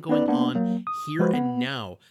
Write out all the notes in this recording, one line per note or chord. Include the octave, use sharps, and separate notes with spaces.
B3 C#4 D#4 B4 D5
A#3 B3 D4
F#3 A#3
D#6
F3 G#3 F#4 B4 C5
B3